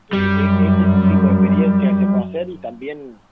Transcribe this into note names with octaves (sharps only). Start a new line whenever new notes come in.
F#2 G3